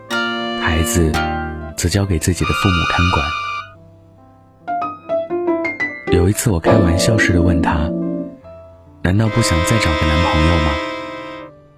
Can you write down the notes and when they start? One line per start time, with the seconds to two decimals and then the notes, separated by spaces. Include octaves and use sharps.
0.11 A#2 D5 F5 A#5
1.14 D#2 F4 G4
2.44 D6 D#6 F6 F#6
4.68 F5
4.82 D#6
5.09 E5
5.30 F4
5.47 E4
5.65 C7
5.80 B6
6.07 G4
6.66 F3 A#3 C4 C#4 E4 D5
9.29 D#4 E4 C5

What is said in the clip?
孩子，则交给自己的父母看管。有一次，我开玩笑似的问他：“难道不想再找个男朋友吗？”